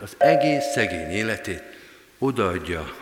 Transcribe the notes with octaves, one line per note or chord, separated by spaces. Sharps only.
C#5 D5 F5